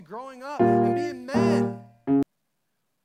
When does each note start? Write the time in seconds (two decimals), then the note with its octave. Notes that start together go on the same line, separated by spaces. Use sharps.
0.59 A#2 G3 F4
1.34 A#2 G3
2.07 C#3